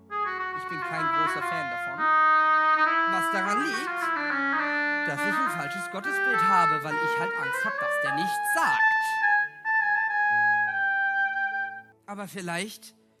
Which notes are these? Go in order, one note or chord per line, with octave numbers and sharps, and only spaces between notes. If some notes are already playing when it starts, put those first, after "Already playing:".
G#4
F#4
F#4
F#4
F#4
F4
E4
E4
F#4
F4
D#4
D#4
E4
G#4
G4
F#4
F4
E4
D4
C#4
D#4
D4
D4
D#4
F4
G4
A4
A#4
A#4
B4
C5
C#5
D5
G#5
A5
A5
G#5
A5
G#5
A5
G#5
G5